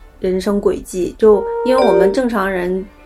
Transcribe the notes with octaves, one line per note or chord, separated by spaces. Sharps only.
A#4
G4 D5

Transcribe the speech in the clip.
人生轨迹。就因为我们正常人